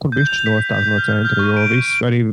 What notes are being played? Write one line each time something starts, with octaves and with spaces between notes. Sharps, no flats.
G6
F7
B6
G6
F6
G6
F6
C#6
D7
D7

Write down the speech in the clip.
kur bišķi nostāk no centra, jo viss arī,